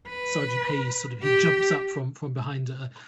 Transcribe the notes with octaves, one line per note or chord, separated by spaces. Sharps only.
B4
G4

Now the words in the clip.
Sergeant Hayes sort of he jumps up from from behind a,